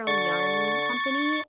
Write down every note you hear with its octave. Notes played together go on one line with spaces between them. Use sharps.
D3 C#6 A6